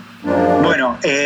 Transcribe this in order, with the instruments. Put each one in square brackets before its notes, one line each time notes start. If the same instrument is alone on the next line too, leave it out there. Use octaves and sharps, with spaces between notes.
[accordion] F#2 F3 G#3 A#3 D4